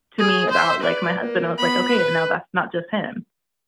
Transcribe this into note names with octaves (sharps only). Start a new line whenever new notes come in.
G#4
C5 E5
B4 D5
A#3
B3 B5
B4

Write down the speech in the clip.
to me about like my husband, I was like, okay, now that's not just him.